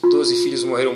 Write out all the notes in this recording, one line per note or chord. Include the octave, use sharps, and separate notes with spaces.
F4